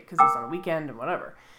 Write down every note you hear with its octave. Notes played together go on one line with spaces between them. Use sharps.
A#4 G5 A#5 D6 E6